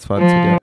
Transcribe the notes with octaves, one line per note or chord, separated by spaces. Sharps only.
F3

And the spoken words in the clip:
zwar zu der